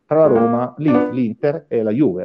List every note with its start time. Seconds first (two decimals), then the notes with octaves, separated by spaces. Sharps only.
0.24 G#3
0.35 A#3
0.88 D4
0.94 B3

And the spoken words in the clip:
tra la Roma, lì, l'Inter e la Juve.